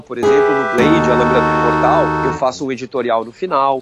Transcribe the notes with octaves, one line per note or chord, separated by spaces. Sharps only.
G4 G#4 B4 E5
D#2 D#4 F#4 A4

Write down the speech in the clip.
Por exemplo, no Blade, a Lâmina do Imortal, eu faço um editorial no final.